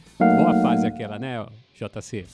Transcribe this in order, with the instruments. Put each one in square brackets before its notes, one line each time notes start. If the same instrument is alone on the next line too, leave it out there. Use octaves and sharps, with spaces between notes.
[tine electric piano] F#3 A3 A#3 D#4 F5 F#5